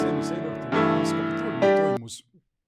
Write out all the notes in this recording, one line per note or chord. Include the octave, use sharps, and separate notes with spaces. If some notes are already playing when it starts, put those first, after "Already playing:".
Already playing: F#2 D3 A3 E4
G2 E3 A3 E4
G3 D4 G4